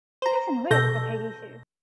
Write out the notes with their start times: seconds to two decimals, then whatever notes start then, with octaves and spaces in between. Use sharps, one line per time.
0.22 C5 A#5
0.71 B2 A4 G6 A#6